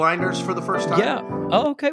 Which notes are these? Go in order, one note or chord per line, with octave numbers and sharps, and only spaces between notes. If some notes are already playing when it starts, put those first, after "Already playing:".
C3 F3 A#3 C#4
G3 B3 E4 A4 D5
F2 D3 G3 B3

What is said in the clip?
Blinders for the first time. Yeah. Oh, okay.